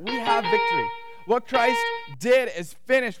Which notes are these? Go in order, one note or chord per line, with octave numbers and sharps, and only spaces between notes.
A#4
G#4
A#4
A#4